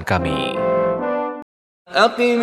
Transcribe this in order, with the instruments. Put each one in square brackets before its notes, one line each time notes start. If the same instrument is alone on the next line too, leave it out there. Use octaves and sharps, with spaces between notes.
[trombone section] G2 C#3 E3 C4
A1 F3 G3 A3 C5
B3 D4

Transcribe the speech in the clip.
kami. أقم